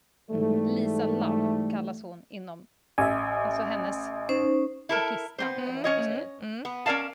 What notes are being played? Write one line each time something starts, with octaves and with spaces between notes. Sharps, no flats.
G#2 E3 G3 A3
A1 E5 G#5
C#4 D#4 C5
E4 A4 A#4
B3 C4 C5
C#4 C#5 D#5
B3
C#4 A#4 D5 F5 A5